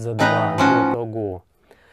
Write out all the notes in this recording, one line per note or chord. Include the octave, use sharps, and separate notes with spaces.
A2 E3 D#4 B4 D#5 A#5
F3 C#4 F#4